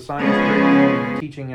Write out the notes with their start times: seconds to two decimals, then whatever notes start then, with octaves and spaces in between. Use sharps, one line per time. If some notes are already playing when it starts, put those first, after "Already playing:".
0.19 C#3 F3 G#3 B3 C#4 G#4